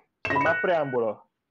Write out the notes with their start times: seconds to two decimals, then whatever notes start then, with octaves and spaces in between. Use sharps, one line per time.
0.25 E7
0.30 A#6
0.35 B5
0.41 C#7
0.46 F#6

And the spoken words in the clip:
sin más preámbulos,